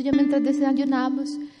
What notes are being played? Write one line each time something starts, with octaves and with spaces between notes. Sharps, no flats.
D4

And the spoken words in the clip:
y yo mientras desayunábamos,